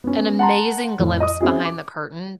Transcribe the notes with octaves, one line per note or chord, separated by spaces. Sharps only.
B3 C#4
F#5 A5 A#5 C6
F2 A2
D#5 D#6
C4 C#4 E4 F#4 G#4
D6